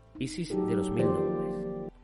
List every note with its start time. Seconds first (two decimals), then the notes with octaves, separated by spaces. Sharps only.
0.15 D#4
0.50 F#3 D#4 F#4 G4 A4
0.99 D#3 F3 A#3 G4 C5 D5